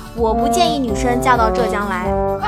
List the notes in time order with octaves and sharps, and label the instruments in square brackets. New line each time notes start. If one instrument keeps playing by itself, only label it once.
[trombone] A#3
C3
F#3
G3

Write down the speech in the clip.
我不建议女生嫁到浙江来，